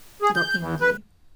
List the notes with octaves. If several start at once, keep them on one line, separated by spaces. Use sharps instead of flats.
G#4
G6
E2
B4